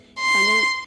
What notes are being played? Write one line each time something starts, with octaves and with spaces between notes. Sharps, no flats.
C6